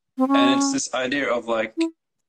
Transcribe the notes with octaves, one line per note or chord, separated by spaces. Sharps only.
C4
C#4
E4